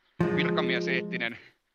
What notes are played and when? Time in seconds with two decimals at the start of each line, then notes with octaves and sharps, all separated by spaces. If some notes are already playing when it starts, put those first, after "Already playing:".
0.20 F3 G#3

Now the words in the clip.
virkamieseettinen